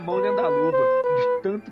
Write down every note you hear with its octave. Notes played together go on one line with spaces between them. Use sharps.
B4
C5
B4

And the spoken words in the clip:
mão dentro da luva. De tanto